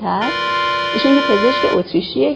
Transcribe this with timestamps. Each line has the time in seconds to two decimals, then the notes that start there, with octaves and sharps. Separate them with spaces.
0.21 F4 A#4 B4 D5 C6